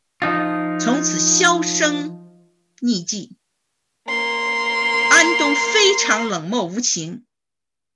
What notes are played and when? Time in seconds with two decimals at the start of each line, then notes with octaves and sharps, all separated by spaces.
0.22 F3 D#4 F4
4.08 A#3 C6